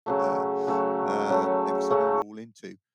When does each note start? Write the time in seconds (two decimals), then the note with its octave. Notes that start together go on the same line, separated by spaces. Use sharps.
0.06 C#3 F#3 A3
0.67 C#3 F#3 A3
1.29 C#3 F#3 A3
1.91 C#3 F#3 A3